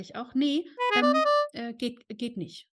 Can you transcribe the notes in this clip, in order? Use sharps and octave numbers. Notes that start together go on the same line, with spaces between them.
B4
G#4
D5
D#5
D5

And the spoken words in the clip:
ich auch, nee, ähm, äh, geht, geht nicht.